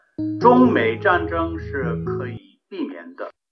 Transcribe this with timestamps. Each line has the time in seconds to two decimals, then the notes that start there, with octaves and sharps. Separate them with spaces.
0.18 A2 D#4
0.41 E3 F#4
0.50 G#4
0.56 F#4
0.65 G#2 G#4
0.89 G#2
1.13 E2
1.36 E2
1.60 A2
1.83 E3
2.06 A2 F#4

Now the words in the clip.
中美战争是可以避免的。